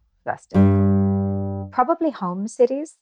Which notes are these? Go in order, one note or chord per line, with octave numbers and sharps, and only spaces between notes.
G2 G3